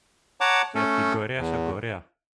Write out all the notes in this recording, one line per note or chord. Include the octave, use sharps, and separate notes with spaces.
C#5 F#5 A5 A#5 D6
A3 C#4 A4
E2